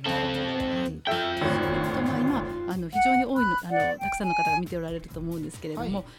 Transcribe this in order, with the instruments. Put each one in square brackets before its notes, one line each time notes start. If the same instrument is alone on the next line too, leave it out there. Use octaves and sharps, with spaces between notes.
[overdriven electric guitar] C4 A4
[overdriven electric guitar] F4 G5 [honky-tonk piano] A4 E5 G6
[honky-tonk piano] G#1 D2 C#5
[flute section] F#5
B5 F#6
D5 F#5
G5
G#5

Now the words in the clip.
なるほど、はい、それとまあ今あの非常に多いのあのたくさんの方が見ておられると思うんですけれども、はい。